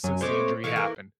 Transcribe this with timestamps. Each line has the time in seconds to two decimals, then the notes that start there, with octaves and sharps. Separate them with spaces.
0.04 F#2 F#3 G#5
0.21 G#3 A3 C4 C5 C#5 D6
0.64 E3 G#3 A3 F5 C#6 D6
0.76 E3 A#3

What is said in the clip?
since the injury happened.